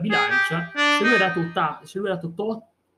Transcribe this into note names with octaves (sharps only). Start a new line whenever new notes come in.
G#4
G4
D4
D#4